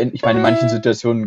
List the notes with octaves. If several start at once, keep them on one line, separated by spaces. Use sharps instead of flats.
C#5
F#4
E4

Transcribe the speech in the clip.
in, ich meine, in manchen Situationen